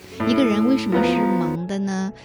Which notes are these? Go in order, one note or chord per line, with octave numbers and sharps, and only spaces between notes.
A2
F3 B3 A#5